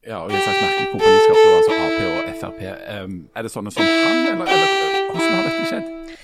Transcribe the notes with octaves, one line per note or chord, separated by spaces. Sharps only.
G4
A4
A4
E4
E4
G4
E4